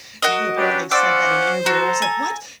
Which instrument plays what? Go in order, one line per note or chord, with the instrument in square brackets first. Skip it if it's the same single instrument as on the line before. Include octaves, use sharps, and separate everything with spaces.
[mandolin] F#4 A#4 D#5
[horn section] F#3 C#4 [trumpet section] D4 G4 B4
[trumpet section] C#4 F4 F#5 [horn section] C5 [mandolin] D5 D6 E6
[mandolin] F#4 [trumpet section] A4 A#5
[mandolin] G#5